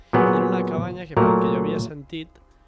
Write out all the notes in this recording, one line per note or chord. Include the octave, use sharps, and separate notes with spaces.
A#2 F#3 B3 G#4 F#5
A#2 F#3 A3 A#4